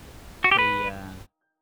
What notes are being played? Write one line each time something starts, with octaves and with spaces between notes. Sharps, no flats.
F#4
G4
B4